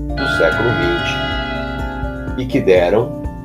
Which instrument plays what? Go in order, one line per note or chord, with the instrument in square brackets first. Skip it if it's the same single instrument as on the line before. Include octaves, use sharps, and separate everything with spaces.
[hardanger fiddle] G#4 [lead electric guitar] E5 [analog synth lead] G#5 [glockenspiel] F6 F#6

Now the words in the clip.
do século XX e que deram